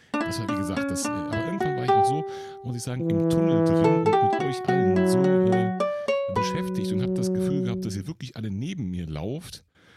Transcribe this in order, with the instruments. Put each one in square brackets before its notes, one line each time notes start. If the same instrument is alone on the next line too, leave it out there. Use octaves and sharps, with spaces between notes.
[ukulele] D4
E4
D4
C#4
D4
E4
F#4
G4
[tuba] E3
[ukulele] A4
A4
G4
E4
F#4
[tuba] F#3 [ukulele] F#4
[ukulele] E4
F#4
F#4
D5
C#5
[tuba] F#3 [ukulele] B4